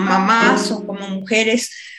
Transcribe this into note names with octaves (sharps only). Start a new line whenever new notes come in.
B3 C#5 G5
F#3 G#3 D4 F4 F#4 G#4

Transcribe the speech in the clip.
mamás o como mujeres